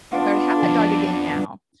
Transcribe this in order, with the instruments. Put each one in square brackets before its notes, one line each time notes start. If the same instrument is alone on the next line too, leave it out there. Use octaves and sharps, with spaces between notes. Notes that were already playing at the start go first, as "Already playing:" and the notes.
[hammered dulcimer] B3 F4 [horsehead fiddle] D4
[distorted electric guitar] F2